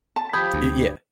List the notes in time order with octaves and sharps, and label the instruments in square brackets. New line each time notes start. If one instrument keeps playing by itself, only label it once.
[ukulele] A5
[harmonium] F3 G4 [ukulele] B5 [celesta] D#6 G6 G#6
[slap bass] D2
[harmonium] G2 G4